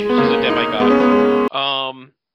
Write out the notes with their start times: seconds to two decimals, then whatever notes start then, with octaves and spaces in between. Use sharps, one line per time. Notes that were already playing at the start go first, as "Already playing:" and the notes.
Already playing: G#3
0.10 B3
0.18 C#3 A#3
0.50 D#4
0.80 G#3 B3
0.90 C#4
1.00 B3
1.11 G#3